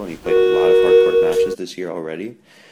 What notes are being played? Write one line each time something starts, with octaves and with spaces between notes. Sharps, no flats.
F#4 A#4